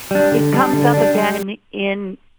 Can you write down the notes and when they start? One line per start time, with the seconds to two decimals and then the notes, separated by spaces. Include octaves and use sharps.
0.11 G3 D4
0.32 D3
0.53 G3 D4
0.73 D3
0.94 G3 D4
1.14 G3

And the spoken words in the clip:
It comes up again in